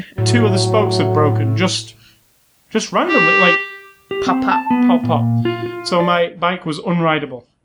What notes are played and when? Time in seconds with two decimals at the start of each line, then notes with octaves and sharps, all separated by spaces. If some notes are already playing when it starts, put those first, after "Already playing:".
0.18 A2 F#3
3.08 G4
4.11 G4
4.27 C4
4.51 A5
4.70 B3
5.03 A#2
5.45 F4
5.66 F4
6.00 D5